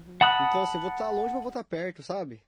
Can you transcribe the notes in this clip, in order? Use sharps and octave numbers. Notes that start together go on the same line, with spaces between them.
F#5 A5 B5 D#6 F#6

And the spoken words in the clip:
Então, assim, vou estar longe, mas vou estar perto, sabe?